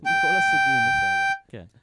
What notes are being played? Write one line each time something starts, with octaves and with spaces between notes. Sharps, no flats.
G5